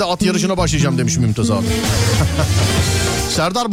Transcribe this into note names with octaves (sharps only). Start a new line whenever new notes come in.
G#3
A1
E3
A#3
F#2
E2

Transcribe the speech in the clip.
de at yarışına başlayacağım demiş Mümtaz abi. Serdar